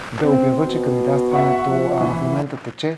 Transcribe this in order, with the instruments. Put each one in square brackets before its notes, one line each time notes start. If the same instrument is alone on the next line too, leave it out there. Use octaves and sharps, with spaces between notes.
[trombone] C4
B2
[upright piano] E5 F#5 C#6
[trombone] F3
[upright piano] E3 [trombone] E4